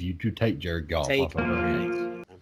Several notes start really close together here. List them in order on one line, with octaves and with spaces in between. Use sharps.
A#3 F3 F4